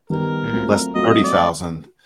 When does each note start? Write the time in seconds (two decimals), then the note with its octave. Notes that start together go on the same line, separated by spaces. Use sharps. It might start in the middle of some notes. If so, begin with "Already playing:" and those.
0.10 D#3 G3 B3 D#4 G4 A#4
0.53 F#3 A3 C4 F4
0.95 F#3 A3 C4 F4 D#5
1.10 D#5
1.24 D5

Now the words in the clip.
mm-hmm. less than 30,000